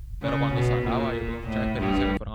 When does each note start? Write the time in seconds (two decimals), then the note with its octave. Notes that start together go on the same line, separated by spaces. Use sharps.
0.22 C#3
0.53 B2
0.85 A#2
1.47 A2
1.78 G2